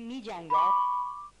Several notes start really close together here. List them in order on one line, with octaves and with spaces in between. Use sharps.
B5 D6 C#6